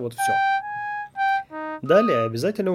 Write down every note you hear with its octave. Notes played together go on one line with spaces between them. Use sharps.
G5
G#5
G5
D#4
D#6